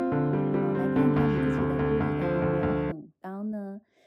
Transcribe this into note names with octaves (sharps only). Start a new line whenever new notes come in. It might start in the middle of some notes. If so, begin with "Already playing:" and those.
Already playing: C4 F4
D3
G3
G3
C4
D3
D2
C3
D2
D2
D2
F3
D2
D2